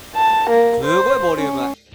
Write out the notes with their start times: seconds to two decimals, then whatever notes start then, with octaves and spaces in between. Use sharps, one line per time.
0.16 A5
0.50 A#3
0.85 C5
1.38 C#4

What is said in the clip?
すごいボリューム。